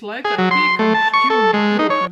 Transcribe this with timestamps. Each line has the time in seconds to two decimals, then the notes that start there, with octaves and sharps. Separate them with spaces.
0.25 G#4
0.38 F#3
0.51 C6
0.79 A3
0.94 A5
1.14 C#6
1.30 A4
1.53 G#3
1.79 D#4
1.90 C#5